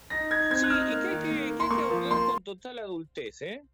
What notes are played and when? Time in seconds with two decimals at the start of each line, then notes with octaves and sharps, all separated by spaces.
0.10 D#4 A#6
0.31 D#4 G#6
0.50 C4 G#6
0.63 F#6
0.70 D#4 F6
0.91 A#3
1.11 D#3
1.31 A#3
1.50 A#3
1.60 C6
1.71 A#3 C#6
1.90 F3
2.11 A#3 C6